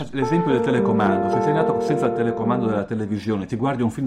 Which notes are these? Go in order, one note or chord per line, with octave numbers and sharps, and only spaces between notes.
A4
A#3
G3
F4
A4
A#3
F4
A4
G3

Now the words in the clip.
L'esempio del telecomando, se sei nato senza il telecomando della televisione, ti guardi un film